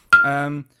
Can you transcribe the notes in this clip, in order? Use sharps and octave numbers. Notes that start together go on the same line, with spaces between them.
F6